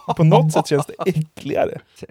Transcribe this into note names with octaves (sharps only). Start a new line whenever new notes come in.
D#3
D#3